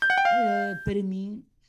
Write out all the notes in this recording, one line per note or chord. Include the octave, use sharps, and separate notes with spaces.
G6
F#5
G5
F5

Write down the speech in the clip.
uh, para mim